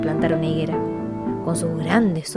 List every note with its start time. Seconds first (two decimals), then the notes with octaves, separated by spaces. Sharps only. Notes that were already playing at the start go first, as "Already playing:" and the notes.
Already playing: A2 E4
0.12 G4
0.19 G3
0.32 E4
0.45 A2
0.72 E3 A4
0.99 A2
1.26 G3
1.53 A2
1.80 E3